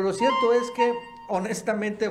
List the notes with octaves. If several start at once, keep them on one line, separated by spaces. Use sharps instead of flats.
A#5
C6
A#5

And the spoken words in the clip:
lo cierto es que honestamente